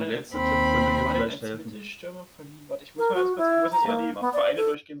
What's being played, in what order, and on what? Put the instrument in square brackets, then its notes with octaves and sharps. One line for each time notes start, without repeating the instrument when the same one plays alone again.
[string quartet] D#2 C4 B5
[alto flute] A#4
F#4
E4
A#5
A#3
B3
D5
A4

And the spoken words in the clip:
der letzte Tipp könnte dir vielleicht helfen. Mittelstürmer verliehen? Warte, ich muss mal ganz kurz, ich muss jetzt Ja, mal die mach. Vereine durchgehen